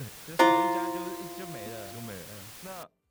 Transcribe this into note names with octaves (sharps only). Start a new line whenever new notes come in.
E4 F4 C5 A#5 D6